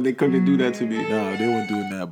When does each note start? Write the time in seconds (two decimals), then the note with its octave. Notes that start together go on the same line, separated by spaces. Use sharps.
0.22 F#3
0.58 G#3
0.93 A4
1.32 F#5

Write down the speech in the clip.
They couldn't do that to me. Nah, they weren't doing that.